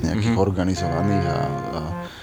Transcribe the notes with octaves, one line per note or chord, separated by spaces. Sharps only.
C#3 F4
F3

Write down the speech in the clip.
nejakých mm-hmm. organizovaných a, a